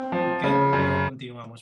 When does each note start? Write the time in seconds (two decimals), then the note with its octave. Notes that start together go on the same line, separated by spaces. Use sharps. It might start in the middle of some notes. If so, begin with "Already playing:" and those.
Already playing: C4
0.12 F3
0.44 C#3
0.73 F#2